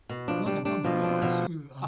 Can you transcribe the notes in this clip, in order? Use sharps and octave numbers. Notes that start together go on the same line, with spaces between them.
B2
F3 D4
G3 D4
G3 D4
B2 F3
D4
B2